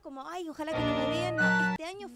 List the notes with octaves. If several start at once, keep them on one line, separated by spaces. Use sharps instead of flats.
A#1 D#2 D4 A#4 D#5
F#3 A#4 A5 F#6 B6